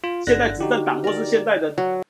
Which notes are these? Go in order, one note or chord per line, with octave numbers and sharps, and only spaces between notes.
F4
G1 D3 F#6 A#6
D#4 F#4 G4
A#4 D5
F#3 F#5